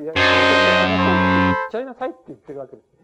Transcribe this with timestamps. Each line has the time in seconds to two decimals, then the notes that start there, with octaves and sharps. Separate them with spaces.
0.16 F#2 D4 C5 D#5
0.99 A4 C5 B5